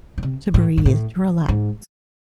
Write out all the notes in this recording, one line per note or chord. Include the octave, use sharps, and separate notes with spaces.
A2
C3
A2
G#2
A2
G#2